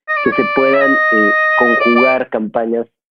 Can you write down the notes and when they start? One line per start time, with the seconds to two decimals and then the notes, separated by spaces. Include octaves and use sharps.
0.09 D#5
0.16 D5
0.24 C#5
0.32 D5
0.74 E5
0.81 D#5
1.80 D5
1.96 D5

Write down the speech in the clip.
que se puedan eh, conjugar campañas